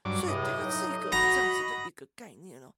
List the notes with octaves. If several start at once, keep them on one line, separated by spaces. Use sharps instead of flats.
G2 F#3 D6
C#2 A2 C3 D#5
A2 F#3 D#4
F#4 A#5 B5